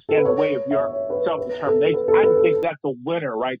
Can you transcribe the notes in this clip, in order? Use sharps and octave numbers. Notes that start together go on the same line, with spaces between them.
A4
B4
C#5
E5
C#5
B4
B4
A4
B4
A4
B4
A4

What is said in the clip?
to stand in the way of your self determination. I just think that's a winner, right?